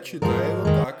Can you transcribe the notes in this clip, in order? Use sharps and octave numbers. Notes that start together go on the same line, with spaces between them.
G#2 F3 G#3 A#4
D#3 G#3